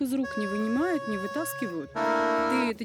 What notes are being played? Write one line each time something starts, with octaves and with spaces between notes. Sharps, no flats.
C#5
A3 A#3 D4 E4 A4 A#4